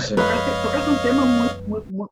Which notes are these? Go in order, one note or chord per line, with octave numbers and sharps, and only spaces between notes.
F#2 F3 G#3 B4 C#5 D#5 F5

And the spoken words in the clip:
sí. Tocaste, tocaste, un tema muy, muy,